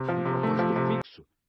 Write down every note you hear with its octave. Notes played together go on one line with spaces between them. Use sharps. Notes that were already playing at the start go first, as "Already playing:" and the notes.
Already playing: C3
F3
C3
A3
F3
C3